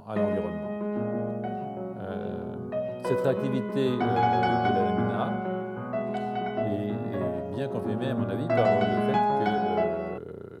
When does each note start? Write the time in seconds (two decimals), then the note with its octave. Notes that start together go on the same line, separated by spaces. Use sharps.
0.16 G#3 D#5
0.32 G#3
0.49 G#3
0.65 G#3
0.81 G#3
0.96 A#2
1.13 A#2
1.28 G#3
1.44 F#3 F#5
1.61 C#3
1.77 F#3
1.93 F#3
2.09 G#3
2.24 B2
2.40 B2
2.56 B2
2.72 F#3 D#5
2.88 B2
3.04 F#3 B4
3.21 F#3
3.37 G#3
3.52 G#3
3.69 G#3
3.85 B2
4.00 A#2 F#5
4.16 A#2 G#5
4.23 F#5
4.33 F#3 G#5
4.43 F#5
4.49 A#2
4.65 G#3 F#5
4.80 G#3
4.97 A#2
5.13 G#3
5.29 F#3
5.45 F#3
5.61 F#3
5.76 B2
5.93 G#3 E5
6.08 G#3
6.14 F#5
6.25 B2
6.35 F#5
6.41 G#3
6.46 F#5
6.57 A#2 E5
6.73 G#3
6.89 A#2
7.05 G#3
7.14 C#5
7.21 C#3 D#5
7.37 C#3
7.54 C#3
7.70 F#3
7.85 A#2
8.02 A#2
8.18 A#2
8.33 A#2
8.49 A#2 E5
8.57 F#5
8.65 G#3 E5
8.81 G#3 F#5
8.97 G#3
9.13 G#3 G#5
9.30 C#3
9.46 G#3 F#5
9.61 G#3
9.77 F#3 E5
9.93 F#3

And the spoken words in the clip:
l'environnement. cette réactivité de la lamine A est, bien confirmée, à mon avis, par le fait que